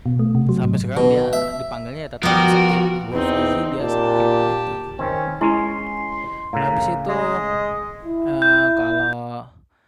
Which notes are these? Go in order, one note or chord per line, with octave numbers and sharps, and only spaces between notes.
B2
A3
C3
F#3
A2
B2
E5
F3 G3 B3 F#4 A#4
E2 C4 D#4
A#2 G4 A5
D#3 C4 C#4
G#3 C#4 E4 C#5 C6
A2 C#3 A#3
G#3 D#5
E4
G6